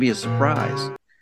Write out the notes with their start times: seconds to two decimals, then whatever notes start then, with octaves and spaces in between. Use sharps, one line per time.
0.10 G3
0.23 A#2 E3
0.56 C#3 G3